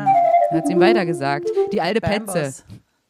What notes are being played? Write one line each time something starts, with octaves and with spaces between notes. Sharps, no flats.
G5
F5
E5
F5
D5
E4
D4
F4
A4
G4